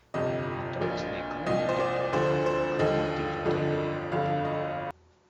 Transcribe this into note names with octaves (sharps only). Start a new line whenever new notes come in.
G1 F2 C3 F3 D#5
A#1 A#2 F3
C2 A#2 F3 D#5
C5
D5
D2 D3 F3 C5
C5
D#2 D3 F3 D#5
G1 F2 D3 F3
G1 F2 D3 F5
D#5